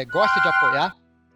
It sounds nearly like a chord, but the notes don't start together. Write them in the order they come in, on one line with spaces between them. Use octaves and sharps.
F#6 C6 G5 F6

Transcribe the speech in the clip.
é, gosta de apoiar